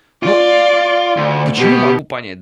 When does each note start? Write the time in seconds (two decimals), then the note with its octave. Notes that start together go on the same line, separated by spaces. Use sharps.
0.23 F4 D5
1.17 D2
1.58 B2 G4